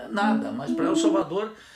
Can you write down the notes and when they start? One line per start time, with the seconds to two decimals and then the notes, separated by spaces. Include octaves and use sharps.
0.21 A3 C#4
0.68 B3 E4
0.80 C#4
0.92 D#4
1.04 D#4